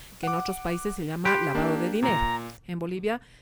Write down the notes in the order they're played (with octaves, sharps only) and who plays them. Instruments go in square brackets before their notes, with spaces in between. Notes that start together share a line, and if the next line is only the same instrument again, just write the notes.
[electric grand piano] F#5 D6
[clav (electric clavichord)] G4 [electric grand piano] B5 C6 F#6
[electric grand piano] A#3 D4
[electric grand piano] A#2 [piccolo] A#5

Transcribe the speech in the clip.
que en otros países se llama lavado de dinero. En Bolivia,